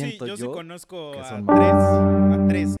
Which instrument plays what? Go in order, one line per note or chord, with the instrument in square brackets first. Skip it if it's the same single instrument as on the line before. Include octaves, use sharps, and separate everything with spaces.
[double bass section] F#2 G3 [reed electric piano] D4 G4